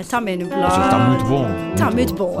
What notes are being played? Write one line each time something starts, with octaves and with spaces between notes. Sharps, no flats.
F#3
E3
F#3
E3 C#4
C4
E3
A3
F#3
E3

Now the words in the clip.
Está meio nublado. Está muito bom. Está muito bom.